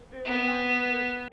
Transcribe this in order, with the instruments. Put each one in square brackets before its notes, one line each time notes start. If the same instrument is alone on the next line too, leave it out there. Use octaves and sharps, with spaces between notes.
[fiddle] B3